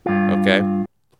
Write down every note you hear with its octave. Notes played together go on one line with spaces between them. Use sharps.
G2 F4